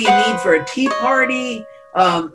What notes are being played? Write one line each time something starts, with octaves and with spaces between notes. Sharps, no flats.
B4 C5 F#5 D#6
C#5 D#5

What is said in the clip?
you need for a tea party? Um,